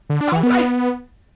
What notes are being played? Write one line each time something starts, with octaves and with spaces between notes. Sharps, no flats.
D3
D4
E3
B3